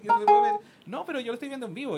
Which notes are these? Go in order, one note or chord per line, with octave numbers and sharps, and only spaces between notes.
A#4 A#5
G#4 G#5